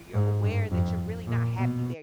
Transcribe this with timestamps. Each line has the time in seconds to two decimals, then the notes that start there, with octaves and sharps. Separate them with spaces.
0.14 G#2
0.42 G2
0.71 F2
1.27 A#2
1.57 B2